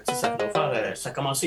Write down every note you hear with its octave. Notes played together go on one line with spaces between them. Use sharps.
B3
A#3
G#3
G3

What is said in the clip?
que, ça, fait faire, euh, ça a commencé